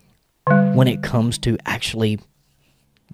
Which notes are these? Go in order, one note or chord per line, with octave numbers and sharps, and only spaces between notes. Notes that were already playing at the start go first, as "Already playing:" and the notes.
D3 G3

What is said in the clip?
when it comes to actually